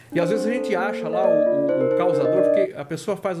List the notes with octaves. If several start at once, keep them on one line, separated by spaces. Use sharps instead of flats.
D4
C5
C4
A4
A#3
A4
D#5
A#3 D5
F4
D#4 C5
A#4
D#4 C5
D4 A#4
D#5
D4 D5
D#5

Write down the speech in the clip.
E às vezes a gente acha lá o, o- o causador, porque a pessoa faz